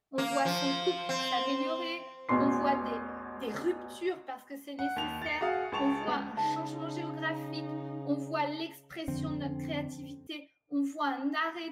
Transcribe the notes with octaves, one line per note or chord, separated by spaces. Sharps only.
A#3
F3
C4
A1 E2 B2 C6 C7
F#5
D#2 F7
A6 C#7
F#4 G#4 F5 D#6
C#2 G#4 A5 C#6 F7
G#3 B3
C#3 D#4 A5
F2 D3 C4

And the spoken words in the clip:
On voit son couple s'améliorer, on voit des, des ruptures parce que c'est nécessaire, on voit un changement géographique, on voit l'expression de notre créativité, on voit un arrêt